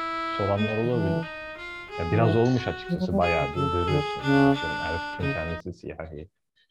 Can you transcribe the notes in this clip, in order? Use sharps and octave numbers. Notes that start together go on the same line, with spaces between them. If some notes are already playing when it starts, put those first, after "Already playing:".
Already playing: E4
A3 D#4
D#3
E3 D4
D#4
F4
G#4
E3
F#4
F#4
F3
F#3
G3
G#4
C#3
C#3 A4
D3 G#4
C#3 D4
D4
C#3 D#4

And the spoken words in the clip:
soranlar olabilir. Ya biraz olmuş açıkçası bayağı bir görüyorsun yani atıyorum Elf'in kendisi siyahi.